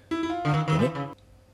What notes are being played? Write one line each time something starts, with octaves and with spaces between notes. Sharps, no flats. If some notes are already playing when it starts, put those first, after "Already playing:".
E4
E4
F4
D3
D#3
D#3
E3
C#3